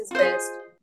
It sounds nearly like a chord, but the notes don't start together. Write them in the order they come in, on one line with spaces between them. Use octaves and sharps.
F4 C5 D#5 G#4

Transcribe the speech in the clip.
is best